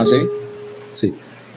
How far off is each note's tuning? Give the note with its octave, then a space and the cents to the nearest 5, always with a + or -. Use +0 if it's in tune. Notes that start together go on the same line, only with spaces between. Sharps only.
G#4 +0 D6 +30